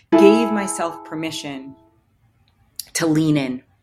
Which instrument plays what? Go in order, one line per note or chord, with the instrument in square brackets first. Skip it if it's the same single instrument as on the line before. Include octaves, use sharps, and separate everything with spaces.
[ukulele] E4 G#4 A4